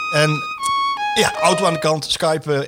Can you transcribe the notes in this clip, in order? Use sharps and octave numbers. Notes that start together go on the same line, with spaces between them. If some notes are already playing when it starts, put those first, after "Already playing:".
Already playing: D#6
C#6
G#5
D#5